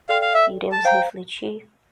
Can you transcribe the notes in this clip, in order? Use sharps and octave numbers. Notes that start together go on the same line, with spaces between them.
A4 D5 F5 G5 C6 F6
F5
E5
A5
C5 F5 G5 A#5